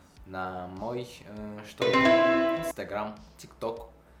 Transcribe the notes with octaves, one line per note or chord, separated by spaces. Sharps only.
B4
C4
E4